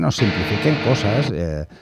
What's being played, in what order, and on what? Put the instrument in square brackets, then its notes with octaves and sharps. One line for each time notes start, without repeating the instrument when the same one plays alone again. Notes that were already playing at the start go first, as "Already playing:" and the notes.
[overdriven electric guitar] D#3 A3